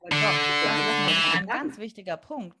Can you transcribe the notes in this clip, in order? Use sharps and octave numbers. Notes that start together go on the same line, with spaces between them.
D3
E3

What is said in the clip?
So, genau, das ist nämlich ein ganz wichtiger Punkt.